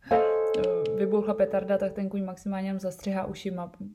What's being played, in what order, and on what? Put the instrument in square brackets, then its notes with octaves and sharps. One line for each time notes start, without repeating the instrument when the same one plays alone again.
[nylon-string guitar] A4 C5 C#5 D#5 F5 G#5